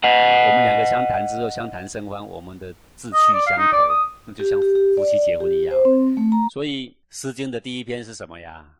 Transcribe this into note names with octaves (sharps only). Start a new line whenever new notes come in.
D#5 F#5
D#5
D5
F5
D#4
D5
D#6
G4
G4
G4
D5
G4
C5
C4
A3
A#5